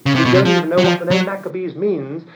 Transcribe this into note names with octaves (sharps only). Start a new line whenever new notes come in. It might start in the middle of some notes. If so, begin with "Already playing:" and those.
C#3
C3
B2
C3
F3
F#3
F3
F#3